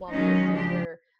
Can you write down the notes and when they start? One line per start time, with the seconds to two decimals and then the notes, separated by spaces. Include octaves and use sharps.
0.12 D#3 F#3 G#3 C#4 D#4
0.51 C#3 F3 D4 G4